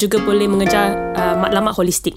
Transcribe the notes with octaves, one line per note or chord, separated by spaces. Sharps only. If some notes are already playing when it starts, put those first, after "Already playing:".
A#3 C#4 G#4
F3 A#4 F5 A6 D7
F#4 A4 E5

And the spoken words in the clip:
juga boleh mengejar uh, matlamat holistik.